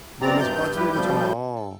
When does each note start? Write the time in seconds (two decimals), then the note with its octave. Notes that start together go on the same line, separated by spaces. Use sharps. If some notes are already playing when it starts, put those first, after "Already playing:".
0.21 F#2 B2 C4 D5 A#5
0.40 G2 G6
0.75 G3 E4 G4 B4
0.93 D2 B2 F3 G3 G6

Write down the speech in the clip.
모임에서 빠지는 거잖아